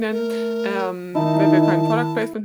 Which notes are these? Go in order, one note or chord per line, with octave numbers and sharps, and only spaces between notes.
A3 A#4
D#3 D#4 E4 A5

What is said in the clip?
nennen, ähm, weil wir kein Product Placement